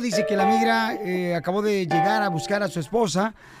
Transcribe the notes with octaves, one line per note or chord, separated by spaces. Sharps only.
A4 D5 D#5
F#4 A4 F5 G5
F4 B4 D5 G5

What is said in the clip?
Dice que la migra eh, acabó de llegar a buscar a su esposa